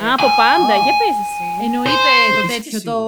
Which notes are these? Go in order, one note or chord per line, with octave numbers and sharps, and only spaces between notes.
G#5
C5